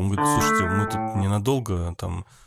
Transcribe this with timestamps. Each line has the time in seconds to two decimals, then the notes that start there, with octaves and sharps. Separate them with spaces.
0.18 D3
0.40 A3
0.64 A3
0.88 A2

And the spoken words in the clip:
Он говорит, слушайте, мы тут ненадолго, там,